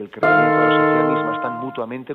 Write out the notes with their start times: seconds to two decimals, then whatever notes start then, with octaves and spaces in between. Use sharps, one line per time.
0.23 D#3 A4 F5 C6